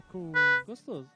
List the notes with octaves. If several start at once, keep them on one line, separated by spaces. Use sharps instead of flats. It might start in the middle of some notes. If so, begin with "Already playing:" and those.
B4